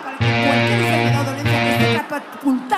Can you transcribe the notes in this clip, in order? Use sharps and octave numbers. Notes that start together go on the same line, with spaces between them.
A#2
A#2
A#3